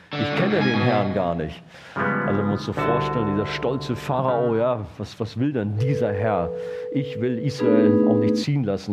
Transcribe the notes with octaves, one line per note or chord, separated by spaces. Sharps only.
D3
C#2
G#2
G#5
B2
C#3 F3 G3 G#3 B3
C2 D3 F#4 A5
C#3
A4 B4
A3 B3 D4 D#4 G#4 B4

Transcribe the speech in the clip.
Ich kenne den Herrn gar nicht. Also wenn wir uns so vorstellen, dieser stolze Pharao, ja, was, was will denn dieser Herr? Ich will Israel auch nicht ziehen lassen.